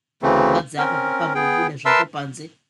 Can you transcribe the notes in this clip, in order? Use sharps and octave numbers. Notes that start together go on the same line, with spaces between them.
D2 C#3 E3 A3 C4
C4 C#4 A#4
B3 G#4 G5
A#4 B4 E5 A5 C6 E6